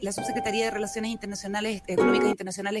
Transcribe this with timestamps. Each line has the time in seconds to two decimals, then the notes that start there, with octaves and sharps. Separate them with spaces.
0.18 G5
1.97 B3 C#4 F#4 G#4 A#4